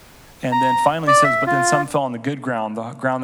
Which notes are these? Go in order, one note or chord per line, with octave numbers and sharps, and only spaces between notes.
A#5
D5
E5
F4